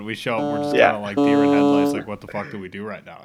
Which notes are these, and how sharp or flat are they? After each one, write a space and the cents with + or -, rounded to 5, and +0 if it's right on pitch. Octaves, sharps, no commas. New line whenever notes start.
D3 -15
D3 -45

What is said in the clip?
We show up, we're just yeah. kind of like deer in headlights like what the fuck do we do right now?